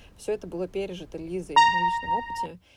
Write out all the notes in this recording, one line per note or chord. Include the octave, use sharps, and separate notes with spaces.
A#5